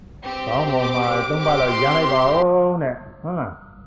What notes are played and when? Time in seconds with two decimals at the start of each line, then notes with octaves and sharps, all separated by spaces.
0.23 C4 G4
0.81 D6
1.39 C4 G4 D6
1.69 C6